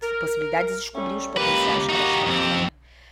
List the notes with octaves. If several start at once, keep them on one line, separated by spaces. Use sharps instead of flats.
A#4
G3 A3 C#4
C#2 A#3 G4 B4
D#4 F#4
F2 C4